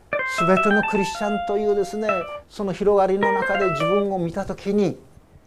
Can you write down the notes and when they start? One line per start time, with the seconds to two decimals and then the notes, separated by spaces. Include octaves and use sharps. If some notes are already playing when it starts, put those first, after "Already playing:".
0.13 D5
0.19 C5
0.38 E5
0.57 E5
0.71 G5
0.83 A5
0.95 A5
1.15 F5
2.09 E5
2.21 D5
3.23 A#4
3.42 C5
3.55 F5
3.61 E5
3.80 D5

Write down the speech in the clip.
全てのクリスチャンというですねその広がりの中で自分を見た時に